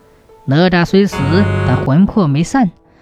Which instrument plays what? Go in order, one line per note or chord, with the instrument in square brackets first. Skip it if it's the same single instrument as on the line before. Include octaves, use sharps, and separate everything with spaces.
[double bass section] G1 [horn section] F#3 G#3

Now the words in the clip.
哪吒虽死，但魂魄没散，